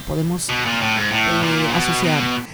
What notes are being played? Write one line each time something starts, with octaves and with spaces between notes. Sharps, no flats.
B2
A#2
A2
G#2
A2
A#2
B2
B2